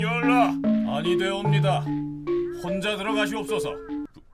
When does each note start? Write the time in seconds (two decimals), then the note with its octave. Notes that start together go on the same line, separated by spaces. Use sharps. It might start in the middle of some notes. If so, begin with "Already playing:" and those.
Already playing: E3
0.23 C#4
0.64 A3
1.05 F4
1.45 D3
1.86 D4
2.27 F4
2.68 D5
3.08 C#4
3.48 A4
3.89 D4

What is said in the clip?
열라! 아니 되옵니다. 혼자 들어가시옵소서.